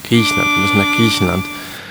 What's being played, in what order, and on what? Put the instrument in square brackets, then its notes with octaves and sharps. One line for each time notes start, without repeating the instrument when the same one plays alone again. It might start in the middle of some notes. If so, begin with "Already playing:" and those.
[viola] D4 D6